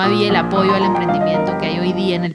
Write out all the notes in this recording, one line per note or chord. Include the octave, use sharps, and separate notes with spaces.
A#2 D#6
A#1
A#1 D#6
C6
F3 A#5
G5
G2 F5
D#5
G1 A#4
G4
G1
F3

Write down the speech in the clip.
había el apoyo al emprendimiento que hay hoy día en el